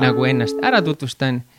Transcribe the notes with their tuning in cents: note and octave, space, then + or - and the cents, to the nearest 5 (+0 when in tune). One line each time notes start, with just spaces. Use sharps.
C#4 +0 A4 -30